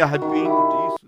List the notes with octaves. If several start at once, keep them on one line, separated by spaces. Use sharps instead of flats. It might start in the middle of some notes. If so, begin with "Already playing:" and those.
F#4
D#3
F#4
G4
E4